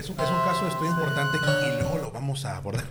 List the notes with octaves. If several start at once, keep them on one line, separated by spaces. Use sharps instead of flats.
C3 E5 C6
F#6
D3 C#5